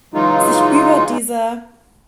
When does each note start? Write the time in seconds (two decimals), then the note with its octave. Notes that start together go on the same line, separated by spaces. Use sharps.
0.14 C#3 E3 F#3 G#3 D#4 F4